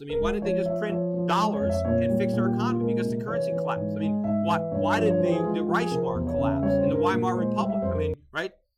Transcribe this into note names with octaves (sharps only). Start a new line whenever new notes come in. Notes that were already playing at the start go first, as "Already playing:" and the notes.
A#4
G#3
F3 C#5
F3 E5
F3 C#5
F3
G#3
C#5
F2
E5
A#2 C#5
G3
A#2
G4
A#2
F4
G#3 A#4
C3
E3 C#5
E3
G#2
G#3
G#2 E5
E3
G2 C#5
E5
F3 C#5
C#5
E3 C5
G4
G#4
G#3 F4
F4
F3 G4
G#4
C3 A#4
C5
E2
C#5
C#3 E5
E5
G3 C#5
C5
G2
A#4
A#2 A#4
G#3 C5
G3 E5
E5
F2 C5
A#4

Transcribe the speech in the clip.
I mean, why didn't they just print dollars and fix their economy? Because the currency collapsed. I mean, why, why did the, the Reichsmark collapse in the Weimar Republic? I mean, right?